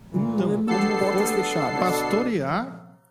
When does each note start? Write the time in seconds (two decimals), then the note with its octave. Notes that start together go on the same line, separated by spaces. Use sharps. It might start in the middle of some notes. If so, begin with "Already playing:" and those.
0.11 A#2 E3
0.67 D3 B3 G4 A4 C7
1.72 B2 D4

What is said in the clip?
Um ano de portas fechadas. pastorear